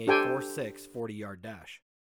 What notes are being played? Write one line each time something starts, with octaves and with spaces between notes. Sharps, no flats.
D4 G4 A4 C5 G5 G#5